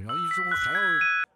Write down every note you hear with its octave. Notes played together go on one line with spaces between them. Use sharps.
E6
B6
F#6
G#6
D#7